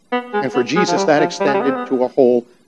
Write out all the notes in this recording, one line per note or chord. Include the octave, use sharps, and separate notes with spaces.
B3
G#3
B3
G#3
F3
G3
F3
G3
G#3
G3
B3
C4
B3